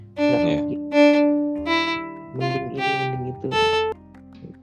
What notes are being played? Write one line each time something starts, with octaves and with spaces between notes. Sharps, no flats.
D4
D4
E4
F4
G4
A4